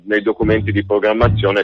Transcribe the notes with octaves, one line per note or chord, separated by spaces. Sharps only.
G2
A2